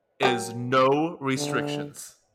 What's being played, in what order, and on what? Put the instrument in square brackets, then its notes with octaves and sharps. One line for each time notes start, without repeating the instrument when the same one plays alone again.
[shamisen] F#3 G4 A#4
[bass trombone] D3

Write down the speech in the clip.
is no restrictions,